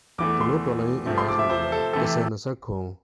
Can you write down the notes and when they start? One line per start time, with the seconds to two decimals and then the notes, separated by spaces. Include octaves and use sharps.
0.18 E2 E3 A3 D6
0.41 C6
1.06 C3 F3 A3 C4
1.18 C6
1.28 D6
1.39 E5
1.50 C5
1.72 A4
1.93 C3 E3 A3 A4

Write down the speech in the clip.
ကျွန်တော်ဒေါ်လာရင်းအင်အားစုတွေရောက်10-20ခု